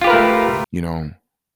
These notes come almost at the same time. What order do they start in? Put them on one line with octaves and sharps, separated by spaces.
F4 G4 B4 A#4 A3